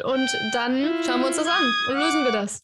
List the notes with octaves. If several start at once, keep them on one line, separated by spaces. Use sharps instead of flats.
G5
E4 F4
D#6 G#6
F#5 D6